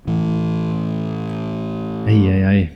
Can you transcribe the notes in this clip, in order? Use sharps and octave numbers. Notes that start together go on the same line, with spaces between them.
A2 E3